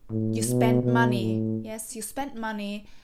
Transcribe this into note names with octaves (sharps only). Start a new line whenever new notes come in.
A2
B2
B2
A2